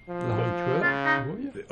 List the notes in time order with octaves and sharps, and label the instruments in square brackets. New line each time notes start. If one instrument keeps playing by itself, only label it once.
[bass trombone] F3
[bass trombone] C#3 [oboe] F4
[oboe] D#4